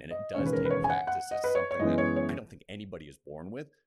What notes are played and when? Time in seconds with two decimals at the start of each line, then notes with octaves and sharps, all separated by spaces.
0.11 D#5
0.34 E1 D#2 C#3 G#3 C#4 C#5
0.46 B4
0.53 A#4
0.65 B4
0.70 C#5
0.84 G#5
0.90 F#5
1.07 F#5
1.31 D#5
1.44 B4
1.55 C#5
1.71 C#5
1.79 F#2 E3 G#3 B3 D#5
1.98 C#5
2.16 C#5